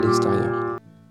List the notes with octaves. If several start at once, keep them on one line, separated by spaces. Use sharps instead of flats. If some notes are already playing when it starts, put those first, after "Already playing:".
Already playing: A#2 G3